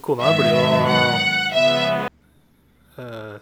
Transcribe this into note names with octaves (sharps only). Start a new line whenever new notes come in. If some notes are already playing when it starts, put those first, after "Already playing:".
G#2 D#3 F#3 B3 E5
F#5
C#3 F3 G#3 B3 E5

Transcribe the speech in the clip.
kona her blir jo eh,